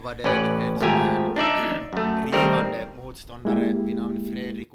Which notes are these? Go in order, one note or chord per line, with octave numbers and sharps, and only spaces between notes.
A1 C#4 B4 D5
G#1 F3 A3 G4 G#5 A#5
D4 D#4 D5 E5
F#2 A3
D#3 G3 A3 C4 A#4 D5
G#3 A#3 E4 G4